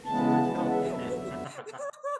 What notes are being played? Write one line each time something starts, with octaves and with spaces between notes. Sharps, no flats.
C#3 E3 G#3 B3 A5
C#3 E3 G#3 B3 A5
F#5
E5
F2 D3 F#3 B3
F2 D3 F#3 B3